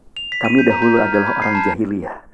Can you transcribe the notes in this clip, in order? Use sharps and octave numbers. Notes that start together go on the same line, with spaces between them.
F7
B6
D#7
G6
A#5
G6
F6
G#6
B5
C7
A5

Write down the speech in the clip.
kami dahulu adalah orang jahiliyah.